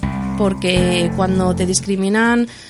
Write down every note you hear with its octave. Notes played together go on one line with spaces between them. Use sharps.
C2
F1 A3